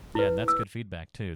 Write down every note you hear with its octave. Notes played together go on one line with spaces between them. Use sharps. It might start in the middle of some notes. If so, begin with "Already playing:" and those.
E4 B4
E6